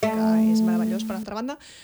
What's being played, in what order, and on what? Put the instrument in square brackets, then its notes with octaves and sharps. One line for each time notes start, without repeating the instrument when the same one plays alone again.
[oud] A3